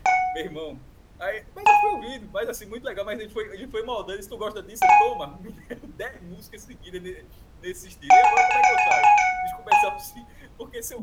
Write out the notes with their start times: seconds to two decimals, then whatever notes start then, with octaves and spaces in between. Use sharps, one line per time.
0.06 F#5
1.66 G#5
4.82 F#5
4.89 G#5
8.10 F#5
8.24 G#5
8.37 F#5
8.51 G#5
8.64 F#5
8.78 G#5
8.91 F#5
9.04 G#5
9.18 F#5
9.72 G#5